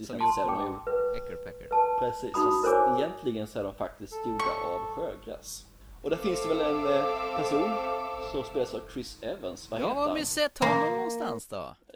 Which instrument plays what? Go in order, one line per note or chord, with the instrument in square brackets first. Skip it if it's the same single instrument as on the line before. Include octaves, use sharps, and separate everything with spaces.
[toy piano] A5 C6
G5 D6
B4
B4 A5
D#4 F#4 B5 D#6
E4 A#4 C5 C#5 G#5 D6
[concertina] A4
[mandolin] C#6
[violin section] C4 A4 E5 F5 D6 E6
[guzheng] A#3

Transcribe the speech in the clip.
Vi Som gjort på gjorda. äckerpäcker. Precis, fast egentligen så är de faktiskt gjorda av sjögräs. Och där finns det väl en eh, person som spelas av Chris Evans, vad Ja, heter har vi sett honom någonstans då?